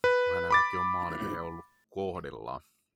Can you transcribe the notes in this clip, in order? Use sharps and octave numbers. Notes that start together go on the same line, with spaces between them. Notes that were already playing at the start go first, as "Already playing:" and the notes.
B4
B5 D6 A6